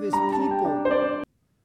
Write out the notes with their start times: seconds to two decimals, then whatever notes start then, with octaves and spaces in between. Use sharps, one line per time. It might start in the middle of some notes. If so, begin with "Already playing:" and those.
Already playing: D4
0.12 G3 A#5
0.32 A5
0.39 G3
0.51 G5
0.65 D4
0.85 C5
0.90 D4 D5